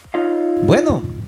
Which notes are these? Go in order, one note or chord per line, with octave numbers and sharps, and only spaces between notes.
D#4 F4 C#5 D#5 F5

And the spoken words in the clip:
Bueno,